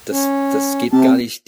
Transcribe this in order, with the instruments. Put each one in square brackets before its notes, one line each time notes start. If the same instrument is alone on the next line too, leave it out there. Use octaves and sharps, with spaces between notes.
[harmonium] C#4
[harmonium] C3 G4 A5 [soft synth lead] C4